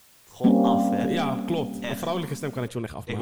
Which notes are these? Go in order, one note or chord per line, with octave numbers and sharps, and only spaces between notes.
G3 A#3 C4 C#4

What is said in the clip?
gewoon af, hè. Ja, klopt. Een vrouwelijke stem kan ik tune echt Ik, afmaken.